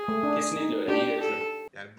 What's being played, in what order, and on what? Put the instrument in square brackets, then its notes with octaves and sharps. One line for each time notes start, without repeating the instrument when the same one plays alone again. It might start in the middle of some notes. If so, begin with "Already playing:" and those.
Already playing: [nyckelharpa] G#4
[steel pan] A3
D4
D#4
[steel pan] D4 [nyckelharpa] G4
[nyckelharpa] A4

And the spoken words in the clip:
Kesinlikle öyle bir yatırım. Yani